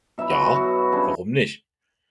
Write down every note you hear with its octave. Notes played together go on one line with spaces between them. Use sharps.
B2 F#3 B3 E4 E5
F#4
F#4
B2 F#3 B3 E4 F#4
C#3 G3 D4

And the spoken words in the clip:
ja, warum nicht?